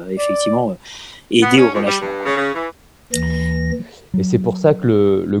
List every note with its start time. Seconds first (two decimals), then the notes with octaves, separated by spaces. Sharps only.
0.18 D5
1.41 B3
1.57 C#4
1.73 F2
1.85 G3
2.00 G2
2.25 C#3
2.36 C#3
2.53 E3
3.13 D#2 E3 A#6
4.14 F#3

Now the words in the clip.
effectivement, aider au relâchement. Quoi. Et c'est pour ça que le,